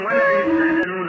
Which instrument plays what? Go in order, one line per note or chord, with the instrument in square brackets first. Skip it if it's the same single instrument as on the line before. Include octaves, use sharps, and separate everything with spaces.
[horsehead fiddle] C#5
D#4 E4